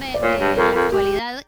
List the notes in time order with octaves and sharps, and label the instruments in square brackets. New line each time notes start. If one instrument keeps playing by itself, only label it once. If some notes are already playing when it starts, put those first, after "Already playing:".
[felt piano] D5
[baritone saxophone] A#2 [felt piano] C#5
[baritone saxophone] G2
[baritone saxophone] F2 [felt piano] A#4
[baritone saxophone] F2
[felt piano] G4